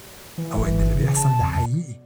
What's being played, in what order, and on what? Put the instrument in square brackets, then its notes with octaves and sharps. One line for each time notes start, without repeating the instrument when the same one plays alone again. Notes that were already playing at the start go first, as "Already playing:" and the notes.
[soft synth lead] E3
[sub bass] G1
C#3
[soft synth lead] A5
[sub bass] F2